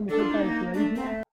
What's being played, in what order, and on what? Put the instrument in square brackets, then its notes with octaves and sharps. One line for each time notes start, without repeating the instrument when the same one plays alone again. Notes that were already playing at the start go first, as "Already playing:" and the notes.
[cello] D4 [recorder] A4
[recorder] F4
D#4
[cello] A#3
[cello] A3 [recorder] D4
[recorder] C4
A3